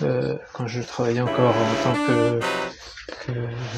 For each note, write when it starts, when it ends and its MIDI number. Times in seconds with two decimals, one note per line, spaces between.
1.25 1.92 43
1.25 1.92 49
1.25 1.92 64
1.93 2.29 62
2.41 2.66 48
2.41 2.66 53
2.41 2.66 54
2.41 2.66 63
2.41 2.66 71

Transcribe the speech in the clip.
quand je travaillais encore en tant que,